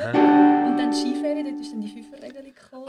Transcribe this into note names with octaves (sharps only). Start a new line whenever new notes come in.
D4 F#4 G4 A4